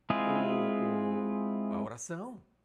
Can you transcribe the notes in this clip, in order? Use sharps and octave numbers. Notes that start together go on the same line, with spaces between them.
G#3 C4 E4 F4 G#4